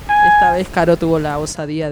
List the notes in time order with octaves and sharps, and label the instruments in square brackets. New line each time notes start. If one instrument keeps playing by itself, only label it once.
[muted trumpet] G#5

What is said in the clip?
Esta vez Caro tuvo la osadía